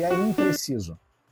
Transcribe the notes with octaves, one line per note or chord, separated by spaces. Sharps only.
F#4
D4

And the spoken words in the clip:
é impreciso.